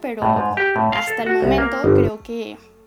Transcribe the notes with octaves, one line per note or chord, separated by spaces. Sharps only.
A2
G#2
G4
A2
F5
A4
F#4
C2
A#3
G1